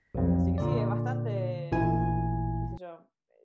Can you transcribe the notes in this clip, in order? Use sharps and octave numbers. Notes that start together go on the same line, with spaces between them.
B1 F2
A#2 D3 D5
A1 A#2 E4 G#5